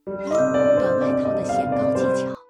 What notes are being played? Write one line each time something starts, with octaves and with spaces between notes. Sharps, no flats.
G3
D#5
C3
D5
D4
C5
C3 D5
D#5
G3
F5
C3
D5
G3 C5